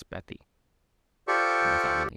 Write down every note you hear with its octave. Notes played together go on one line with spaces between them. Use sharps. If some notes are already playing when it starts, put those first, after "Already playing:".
F4 G4 A4 C5 D5 C#6